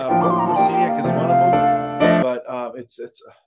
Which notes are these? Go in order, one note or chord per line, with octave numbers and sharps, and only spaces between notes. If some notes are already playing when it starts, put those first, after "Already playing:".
A2 F3 A#3 D4 F4 G5
D6
C6
A#5
A5
A#3 D#4 G4 D5 G5
G5
F5
C3 F3 A3 C4 F4
F5
A3 D4 A4
F3 A3 D4 D#5